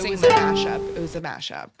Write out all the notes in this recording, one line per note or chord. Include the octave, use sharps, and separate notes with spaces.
B4
A4
G4